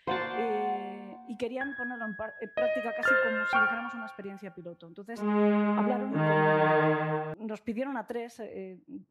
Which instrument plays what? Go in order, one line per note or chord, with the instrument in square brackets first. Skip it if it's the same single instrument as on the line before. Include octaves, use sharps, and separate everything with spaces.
[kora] A#3 F#4 [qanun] C5 D5 A5 [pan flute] F#5
[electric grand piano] G#6
D#5
C5 F6 A6
G5 C#6 F6
[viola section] G#3
D#3